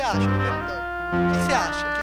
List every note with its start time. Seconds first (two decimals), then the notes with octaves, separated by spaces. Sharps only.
0.12 G2 A#3
0.24 C4
0.38 C4
0.49 D#4
0.61 F4
1.12 F2 F3
1.46 F4
1.54 D#4
1.61 D4